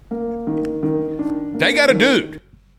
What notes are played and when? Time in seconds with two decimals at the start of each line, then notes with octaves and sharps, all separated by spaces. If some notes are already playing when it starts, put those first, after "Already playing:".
0.11 A#3
0.47 D#3
0.83 D#3
1.19 D4
1.54 A#3
1.90 D#3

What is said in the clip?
they got a dude.